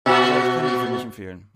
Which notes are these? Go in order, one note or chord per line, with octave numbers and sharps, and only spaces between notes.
B2 F#4